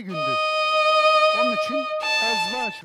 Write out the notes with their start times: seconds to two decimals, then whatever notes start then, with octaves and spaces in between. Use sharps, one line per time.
0.14 D#5
2.02 A5